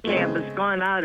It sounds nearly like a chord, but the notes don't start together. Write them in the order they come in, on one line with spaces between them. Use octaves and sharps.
A3 G#3 C4 B3 C#3